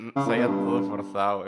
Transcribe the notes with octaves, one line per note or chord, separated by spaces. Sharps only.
C#3
A#2
B2
G2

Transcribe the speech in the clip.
saía todo forzado.